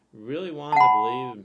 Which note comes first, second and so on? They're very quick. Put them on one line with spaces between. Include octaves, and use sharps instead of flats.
A5 F#5 B5